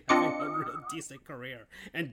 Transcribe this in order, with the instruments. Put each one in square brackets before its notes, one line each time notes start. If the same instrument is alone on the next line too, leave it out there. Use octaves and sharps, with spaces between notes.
[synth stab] C4 D4 F4 D#5 D6 C#7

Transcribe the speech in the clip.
having a real decent career and